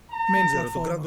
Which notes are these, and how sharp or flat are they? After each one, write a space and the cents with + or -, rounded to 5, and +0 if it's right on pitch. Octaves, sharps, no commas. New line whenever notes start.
A#5 -40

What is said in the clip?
main Ξέρω, το Gran platform.